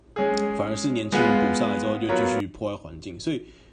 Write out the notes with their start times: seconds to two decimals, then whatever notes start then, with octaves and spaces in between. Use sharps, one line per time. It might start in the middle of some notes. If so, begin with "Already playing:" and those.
0.16 G#3 C#4 G#4
1.12 G#3 B3 F4 B4
2.09 F#3 B3 F4 A#4 C#5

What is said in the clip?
反而是年轻人补上来之后就继续破坏环境，所以